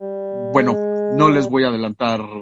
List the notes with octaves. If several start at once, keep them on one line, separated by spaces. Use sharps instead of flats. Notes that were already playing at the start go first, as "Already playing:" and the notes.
Already playing: G3
G#3
G3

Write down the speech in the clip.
bueno, no les voy a adelantar